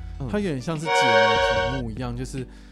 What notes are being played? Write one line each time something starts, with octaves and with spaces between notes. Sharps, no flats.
A#4 C#5 F#5 F#6 G6